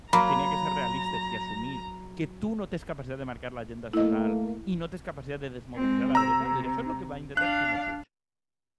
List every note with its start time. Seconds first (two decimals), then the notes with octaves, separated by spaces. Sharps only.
0.13 F#3 A#3 A#5 B5
3.93 A3 A#3 E4 D#5
5.76 G#3 C4
6.15 C3 A#5 E6
7.37 D4 F5 F#6